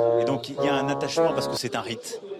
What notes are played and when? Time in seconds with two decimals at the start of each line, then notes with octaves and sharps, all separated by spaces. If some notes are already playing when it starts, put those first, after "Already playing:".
Already playing: A#2
0.57 C#2 C#3
1.17 E3
1.29 C#2 C#3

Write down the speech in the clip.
Et donc il y a un attachement parce que c'est un rite.